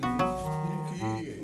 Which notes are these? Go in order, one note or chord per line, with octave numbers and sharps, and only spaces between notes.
B3 F#4
F#3
D#3
A2